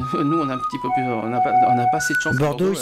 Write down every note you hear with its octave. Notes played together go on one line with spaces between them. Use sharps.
D#6
B5
F#5
F#6